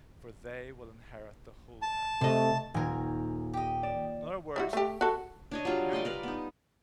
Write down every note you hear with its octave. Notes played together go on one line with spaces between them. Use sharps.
A5
C3 A3 D#5
D#1 A#4 G#5
G4 D#5
D5 E7
G3 E4 F#4
A3 G4
F#4 A4
D4 C#5 D#5
F#3 G3 F4
D5 D#5 G5 C6
A#4 B4 D5
B3 D#4